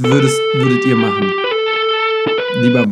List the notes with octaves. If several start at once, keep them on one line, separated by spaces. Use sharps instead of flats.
A4
B4
A4
G4
G4
B4
A4
A4
B4